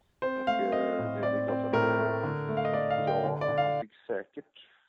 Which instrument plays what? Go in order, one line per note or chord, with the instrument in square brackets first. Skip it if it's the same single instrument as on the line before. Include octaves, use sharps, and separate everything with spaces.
[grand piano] C4 C5
A3 F5
C4 D#5
A2
C4 D5
C4
A2 A#4
A3
D3
A3
F5
D#5
A3 D5
F5
D3
G5
D3
D5
D3
F5